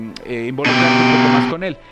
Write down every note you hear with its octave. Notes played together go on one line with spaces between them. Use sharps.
B2 G4